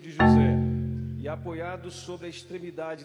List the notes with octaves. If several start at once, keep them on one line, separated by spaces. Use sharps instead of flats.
F2 C3 A3 F#4 D#5 A5